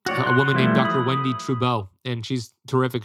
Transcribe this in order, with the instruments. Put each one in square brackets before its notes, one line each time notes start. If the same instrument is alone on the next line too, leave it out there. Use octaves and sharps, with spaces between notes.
[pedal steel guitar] F#4 C#5 D5
C6 F#6
E3 F3 G3 A3 E4
B5 D#6